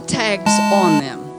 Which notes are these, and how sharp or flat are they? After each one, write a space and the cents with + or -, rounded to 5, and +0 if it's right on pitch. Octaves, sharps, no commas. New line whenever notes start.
G#3 +0 A5 +0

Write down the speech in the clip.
tags on them,